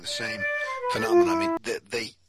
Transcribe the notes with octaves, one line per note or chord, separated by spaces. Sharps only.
D5
D5
C5
B4
A4
F4
E4